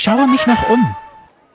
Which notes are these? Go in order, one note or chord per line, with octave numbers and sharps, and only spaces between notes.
E5
G#5
C#6
D#5
A5